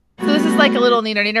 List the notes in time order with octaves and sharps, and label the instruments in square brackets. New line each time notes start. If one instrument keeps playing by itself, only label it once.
[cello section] G3 A3 B3 F#4